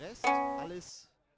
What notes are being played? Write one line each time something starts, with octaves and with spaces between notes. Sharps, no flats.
B3 C#4